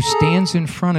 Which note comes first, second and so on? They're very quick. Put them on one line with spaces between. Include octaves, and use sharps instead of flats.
A#5 A4 G#4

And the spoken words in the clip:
stands in front